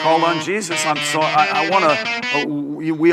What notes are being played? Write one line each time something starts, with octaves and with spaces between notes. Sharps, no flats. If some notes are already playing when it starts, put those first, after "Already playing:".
Already playing: D#3
D#3
D3
D#3
G3
G3
G#3
A3
A#3
B3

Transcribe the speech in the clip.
called on Jesus. I'm so, I, I want to, uh, we,